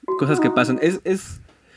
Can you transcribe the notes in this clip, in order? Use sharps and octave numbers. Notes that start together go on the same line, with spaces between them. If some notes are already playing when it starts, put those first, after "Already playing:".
F#4
F#4
D#4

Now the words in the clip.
cosas que pasan. Es es